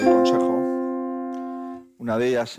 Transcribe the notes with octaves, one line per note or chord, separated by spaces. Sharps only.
C4 F4